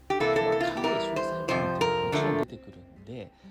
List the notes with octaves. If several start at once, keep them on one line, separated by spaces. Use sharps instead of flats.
G4
C3 E3 A#3 E4 A4
A4
A4
F4
G4
E2 E3 G3 C4 E4 A#4
C5
F2 C3 F3 C5
A#4
D3 F3 A3